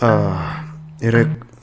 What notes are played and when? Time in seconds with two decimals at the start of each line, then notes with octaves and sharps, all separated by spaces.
0.09 D#3
1.15 D#3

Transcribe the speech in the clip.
Ирек,